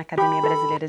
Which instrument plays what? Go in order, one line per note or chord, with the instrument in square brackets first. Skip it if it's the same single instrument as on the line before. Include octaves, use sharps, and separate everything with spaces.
[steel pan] G4 [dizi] B5
[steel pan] A4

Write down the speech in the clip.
Academia Brasileira